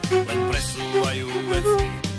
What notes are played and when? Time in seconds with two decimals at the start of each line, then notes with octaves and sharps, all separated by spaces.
0.10 F#4
0.31 F#4
0.92 G4
1.32 F#4
1.46 F#4
1.53 F4
1.63 G#4
1.73 G4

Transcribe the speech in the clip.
Len presúvajú veci,